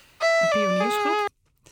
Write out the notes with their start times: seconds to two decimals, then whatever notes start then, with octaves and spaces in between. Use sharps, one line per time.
0.21 E5
0.51 D5
0.80 G#4